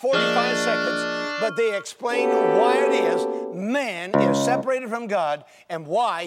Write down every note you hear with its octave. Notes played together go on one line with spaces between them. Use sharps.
F3 A#3 D4 G#4 D5 D#5 C#6 F6
A#3 B3 C#4 F#4 G4 A4
C#2